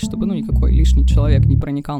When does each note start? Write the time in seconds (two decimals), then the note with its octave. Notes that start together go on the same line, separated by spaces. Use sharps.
0.03 A3
0.52 B1
1.11 A1
1.30 D1